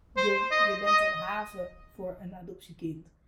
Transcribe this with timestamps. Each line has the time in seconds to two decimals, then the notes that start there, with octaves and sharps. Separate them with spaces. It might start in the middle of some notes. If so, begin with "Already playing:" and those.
0.17 C5
0.51 D#5
0.86 D#5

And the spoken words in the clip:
je, je bent een haven voor een adoptiekind.